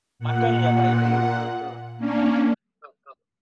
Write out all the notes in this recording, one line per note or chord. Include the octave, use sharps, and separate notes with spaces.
A#2 F#5
A#3 C#4 D4